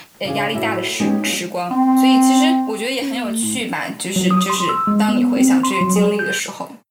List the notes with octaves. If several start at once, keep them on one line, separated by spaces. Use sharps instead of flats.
C#3 D4 G#4
A2 F#4 E5
G#3 B3 C#4 D#4 G4
C4
F#3
D#6
C6
E6
G#3
B3
C4
C6
F#3
G#4
G6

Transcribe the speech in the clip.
呃压力大的时时光。所以其实我觉得也很有趣吧，就是就是当你回想这些经历的时候，